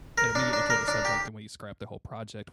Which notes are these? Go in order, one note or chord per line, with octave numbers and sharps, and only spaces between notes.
A#4
D4
D4
A#4
D4
G4